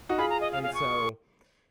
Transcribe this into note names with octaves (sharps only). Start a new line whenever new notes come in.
D#4 F#4
F4 G#4 B5
A#5
D#5
F5
F5
C#6